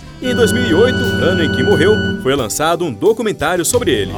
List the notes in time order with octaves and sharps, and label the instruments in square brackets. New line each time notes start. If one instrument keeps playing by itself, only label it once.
[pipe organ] F#2 A2 G3 F#6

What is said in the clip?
E em 2008, ano em que morreu, foi lançado um documentário sobre ele.